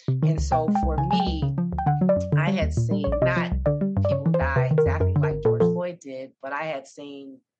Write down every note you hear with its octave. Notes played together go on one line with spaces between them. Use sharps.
C3
D#3
C#2
B2 G5
G#3
G5
C2
C#3 G#5
F#3 G#5
G5
C#2
C#3
F3
D2
G5
D3 F#5
F#3
D5
F#2
D3
G3
D#2
A#2
G3
A#1 C#5
D5
C3 D#5
F3
C2
D3 D5
G3
G2
D5
C#3 C#5
E3
C5
D#2
C3 B4
D#3
A#4
F2
F#2 A#4
D3
A#4
G#1
A#2 A4
F3 A4